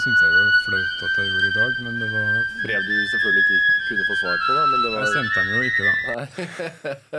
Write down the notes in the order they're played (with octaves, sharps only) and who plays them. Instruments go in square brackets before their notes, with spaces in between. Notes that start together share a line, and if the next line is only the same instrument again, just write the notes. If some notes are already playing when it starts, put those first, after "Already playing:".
Already playing: [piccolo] F#6
G6
G6
G#6
A6
G6
A6
G#6
G6
G#6
G6
F6
E6
F#6
G#6
A6
A#6
B6
A#6
A6